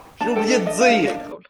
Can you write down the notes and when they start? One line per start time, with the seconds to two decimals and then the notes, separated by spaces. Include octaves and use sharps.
0.21 D4 A5
0.36 A4 G5
0.50 D4 D#5
0.66 D4 D#5
0.80 A#4 F5
0.96 D#4
1.11 D4